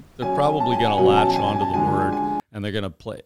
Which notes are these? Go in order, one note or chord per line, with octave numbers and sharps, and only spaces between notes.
C#3 F#3 C#4 G#5
A5
G#5
F#5
B2 F#3 C#4 G#5
A5
G#5
G#5
A5
D3 F3 G#3 D4 G#5
G#5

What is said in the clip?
they're probably gonna latch onto the word and they're gonna play.